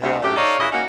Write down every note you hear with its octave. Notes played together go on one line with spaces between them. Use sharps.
D2 C3
F#2 A3 G4
D#4 A4 C#5 D5 F5
C#3 E4 F#4 D#5
A#3 C#4 D#4 F#4